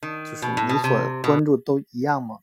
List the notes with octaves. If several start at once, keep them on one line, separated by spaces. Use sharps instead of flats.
D#3
B2
A2
B2
C3
B2